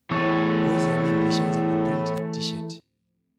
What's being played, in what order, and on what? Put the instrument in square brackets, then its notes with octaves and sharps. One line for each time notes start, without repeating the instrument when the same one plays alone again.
[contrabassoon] E2 [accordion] A2 [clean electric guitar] E3 A4 C#5 [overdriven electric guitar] A3 G#4